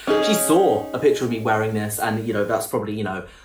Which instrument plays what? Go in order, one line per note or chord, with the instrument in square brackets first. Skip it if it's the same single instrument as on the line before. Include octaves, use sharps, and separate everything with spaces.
[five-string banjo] C#4 D#4 G#4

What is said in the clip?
she saw a picture of me wearing this and, you know, that's probably, you know,